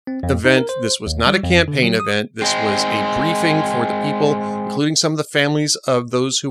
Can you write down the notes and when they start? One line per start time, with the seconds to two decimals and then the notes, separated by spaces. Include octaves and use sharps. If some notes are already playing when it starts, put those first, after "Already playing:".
0.07 C4
0.23 F2
0.44 D#4
0.58 A#4
0.69 C5
1.06 D#2
1.26 G3
1.43 F2
1.68 D3
1.83 F#3
2.00 D#6
2.42 G#3 C4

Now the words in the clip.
event. This was not a campaign event. This was a briefing for the people, including some of the families of those who